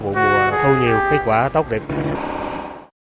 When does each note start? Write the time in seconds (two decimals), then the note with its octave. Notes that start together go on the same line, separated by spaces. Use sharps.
0.16 F#4
0.52 G#4
0.87 G4